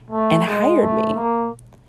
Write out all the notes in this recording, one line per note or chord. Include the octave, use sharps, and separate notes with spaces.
A3
G#3
A3
A#3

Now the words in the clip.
and hired me